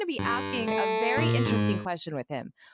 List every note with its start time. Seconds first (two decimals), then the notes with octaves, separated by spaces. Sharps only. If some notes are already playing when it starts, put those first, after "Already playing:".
0.19 G2
0.68 A3
1.17 A#2
1.46 G#2